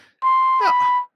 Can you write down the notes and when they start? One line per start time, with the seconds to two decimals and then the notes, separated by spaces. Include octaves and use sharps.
0.23 C6
0.61 B5